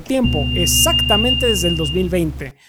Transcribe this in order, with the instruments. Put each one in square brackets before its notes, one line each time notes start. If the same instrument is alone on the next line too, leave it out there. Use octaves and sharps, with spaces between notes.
[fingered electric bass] C#2 B2 B3 [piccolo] F7